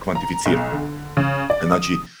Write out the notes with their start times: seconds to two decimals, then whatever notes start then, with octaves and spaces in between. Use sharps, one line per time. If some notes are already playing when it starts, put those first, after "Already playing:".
0.15 A#5
0.46 B1
0.72 D3
1.17 C#3
1.50 D5
1.72 D#6